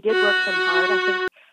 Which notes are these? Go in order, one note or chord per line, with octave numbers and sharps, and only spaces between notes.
F#4